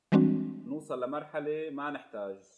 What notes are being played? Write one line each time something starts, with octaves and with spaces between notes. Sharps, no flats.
E3 G3 G#3 C4 D4 F#4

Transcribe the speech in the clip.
نوصل لمرحلة ما نحتاج